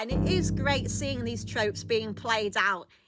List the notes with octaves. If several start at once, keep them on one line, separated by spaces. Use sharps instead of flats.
A1 G2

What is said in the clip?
And it is great seeing these tropes being played out